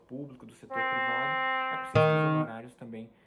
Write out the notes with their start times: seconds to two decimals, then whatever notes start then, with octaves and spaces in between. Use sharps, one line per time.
0.71 C4
1.95 D#3